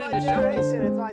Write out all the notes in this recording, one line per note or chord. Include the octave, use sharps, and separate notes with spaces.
D3 G5
G5
G#3 C4 C5
D5
D3 C5
G#3 C4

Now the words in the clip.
my into generation. shuffles, It's my